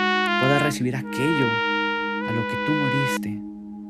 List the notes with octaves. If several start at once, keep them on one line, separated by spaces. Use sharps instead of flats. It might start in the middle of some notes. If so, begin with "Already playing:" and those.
Already playing: F#4
F4
A#4
B4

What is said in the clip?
pueda recibir aquello a lo que tú moriste.